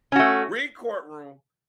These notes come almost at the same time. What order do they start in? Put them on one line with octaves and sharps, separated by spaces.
C#4 F#4 A3